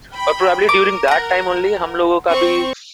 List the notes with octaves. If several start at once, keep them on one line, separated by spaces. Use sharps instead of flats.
G5 B5
A#4 D6
F#5 A#5
C4 C#6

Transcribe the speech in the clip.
और probably during that time only हम लोगों का भी